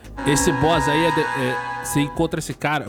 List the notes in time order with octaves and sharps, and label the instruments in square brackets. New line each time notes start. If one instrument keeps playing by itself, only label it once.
[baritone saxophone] B2 [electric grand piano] C4 C#4 [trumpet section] B4 G#5 B5 [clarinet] A#5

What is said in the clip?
Esse boss aí é, de- é- Você encontra esse cara.